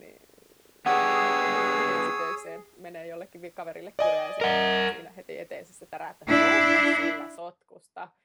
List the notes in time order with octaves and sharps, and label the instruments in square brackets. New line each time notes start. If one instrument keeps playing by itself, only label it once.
[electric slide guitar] B3 D4 G4 [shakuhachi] G#4 [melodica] C#5 D#6 E6 [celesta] F#5
[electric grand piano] D5 D#5 G#5
[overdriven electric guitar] A#4 F#5
[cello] D4 E4